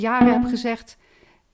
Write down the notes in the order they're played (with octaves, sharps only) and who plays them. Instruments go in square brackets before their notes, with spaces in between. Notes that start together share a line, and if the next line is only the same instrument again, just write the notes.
[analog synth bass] B3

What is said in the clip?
jaren heb gezegd.